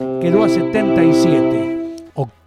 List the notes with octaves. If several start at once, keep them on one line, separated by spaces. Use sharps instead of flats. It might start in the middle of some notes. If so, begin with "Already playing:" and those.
Already playing: C3
E4
C3 E4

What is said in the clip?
quedó a 77. O,